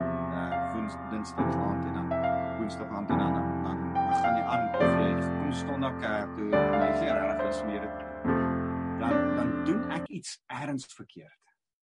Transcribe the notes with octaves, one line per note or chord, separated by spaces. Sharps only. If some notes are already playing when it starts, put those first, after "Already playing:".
Already playing: E2 C3 F3 E5
F5
F2 C3 E3
E5
F5
F2 C3 E3 G3
G5
G5
F5
F5
C5
F2 C3 F3 A3 D5
D2 D3 G3 D5
F5
E5
E5
C5
F2 C3 F3 A3
C4
D4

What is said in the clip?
uh woens dinsdag aand en dan woensdag aand en dan dan dan gaan jy aan of jy kom na kerk toe, maar jy sê regtig lus om Here te dien. Dan dan doen ek iets erns verkeerd.